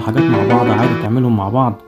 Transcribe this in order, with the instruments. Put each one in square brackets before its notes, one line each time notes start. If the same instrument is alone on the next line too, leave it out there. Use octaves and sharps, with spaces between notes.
[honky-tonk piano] E3 [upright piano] E4
[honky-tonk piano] G3 [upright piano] F4
[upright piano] G4
[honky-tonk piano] B3 [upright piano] F#4
[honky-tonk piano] G2
E3